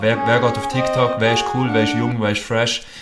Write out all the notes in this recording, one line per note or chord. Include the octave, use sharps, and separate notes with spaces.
C#4 G#4
C4 D#5
F#4 G#4
D4 F#5